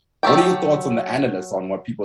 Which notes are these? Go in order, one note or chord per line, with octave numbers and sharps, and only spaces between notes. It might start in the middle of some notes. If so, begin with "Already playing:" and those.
F#3 A3 G4 G5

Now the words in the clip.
What are your thoughts on the analysts on what people